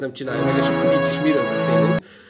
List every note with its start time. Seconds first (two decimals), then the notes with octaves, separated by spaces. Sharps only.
0.24 E2 C#3 E3 C#5
0.79 C#5
1.34 A2 E3 C#5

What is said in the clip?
nem csinálja meg, és akkor nincs is miről beszélnünk.